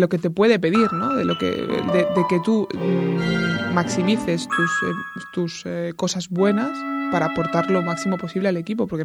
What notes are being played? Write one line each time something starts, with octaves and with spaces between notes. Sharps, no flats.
E6
E7
F#7
G#2
D5
B5
C#3 G4 A#4 C5
A1 F5 F6 G6 B6
G2 A#2
B2 G#3 D4
C#6 D#6 E6 G#6
C#4 E5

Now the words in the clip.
lo que te puede pedir no de lo que de, que tú mm, maximices tus eh, tus eh, cosas buenas para aportar lo máximo posible al equipo porque